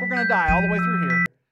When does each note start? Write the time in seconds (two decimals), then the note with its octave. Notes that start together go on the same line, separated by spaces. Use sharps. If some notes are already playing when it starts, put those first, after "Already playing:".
Already playing: F#3 B6
0.17 G6
0.48 F3 D#7
0.79 E6
1.10 B6